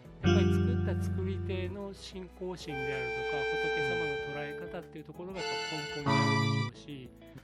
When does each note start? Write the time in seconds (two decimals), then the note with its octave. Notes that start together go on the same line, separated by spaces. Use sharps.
0.24 F#2 D3 F3 G3 F4
2.66 A4 G5
5.35 A4 F5 F#6
6.06 A2 C#3 B5 D6